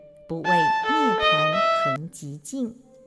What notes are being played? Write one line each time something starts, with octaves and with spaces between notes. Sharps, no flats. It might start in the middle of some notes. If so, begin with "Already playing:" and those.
A5
A4
D#5
E5